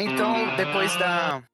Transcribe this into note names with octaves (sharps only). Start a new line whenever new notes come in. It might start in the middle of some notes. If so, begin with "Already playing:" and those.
C3
B2
B2
C3
D3
E3
F3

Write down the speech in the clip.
então, depois da